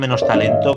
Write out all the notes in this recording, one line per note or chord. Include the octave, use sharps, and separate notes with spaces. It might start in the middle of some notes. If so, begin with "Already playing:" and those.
C#5
D5
G#2 D#3 G#3 C#5 D#5
E5
D#5 F5